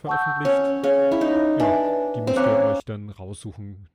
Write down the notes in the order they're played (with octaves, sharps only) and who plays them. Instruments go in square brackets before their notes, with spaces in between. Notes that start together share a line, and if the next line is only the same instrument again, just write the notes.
[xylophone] F#5 A5 C#6 E6 G6
[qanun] C#4
[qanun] C#4 [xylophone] G#4 C#5 F5
[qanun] E4
D#4
[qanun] D4 [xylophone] B4 E5 G#5
[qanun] C4
[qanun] C#4 [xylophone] C#5 F5 A#5 D6 F#6